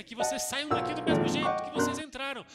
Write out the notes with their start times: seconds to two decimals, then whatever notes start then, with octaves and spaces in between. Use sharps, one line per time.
0.20 D#5 F#5 A5
0.71 B1 F4 A#4 E6
1.06 G#1 F2 A#2 D3 F3
1.42 D#5 F#5 G5 C#6 D6
1.75 F#2 B2 D4 A#4 C6 F#6